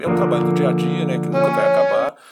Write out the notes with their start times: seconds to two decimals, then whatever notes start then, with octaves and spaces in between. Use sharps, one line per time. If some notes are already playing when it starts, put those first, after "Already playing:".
0.06 D3 F3 A#3
1.34 C#4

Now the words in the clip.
é um trabalho do dia a dia, né, que nunca vai acabar,